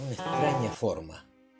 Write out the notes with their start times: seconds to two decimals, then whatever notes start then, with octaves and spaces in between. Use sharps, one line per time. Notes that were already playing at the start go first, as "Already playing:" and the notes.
0.18 F#3
0.25 E3
0.33 C3
0.40 A2
0.47 B2